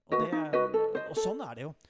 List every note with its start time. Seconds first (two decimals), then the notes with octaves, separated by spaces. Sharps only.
0.12 F#4 B4 D#5
0.32 D#4
0.53 F#4 B4 D#5
0.74 A4
0.95 C5 D#5
1.16 A4